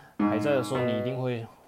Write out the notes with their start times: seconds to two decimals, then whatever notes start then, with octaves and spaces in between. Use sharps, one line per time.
0.19 G#2
0.75 B2